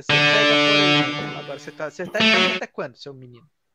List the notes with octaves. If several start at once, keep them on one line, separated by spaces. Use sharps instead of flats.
D3
A3
F#3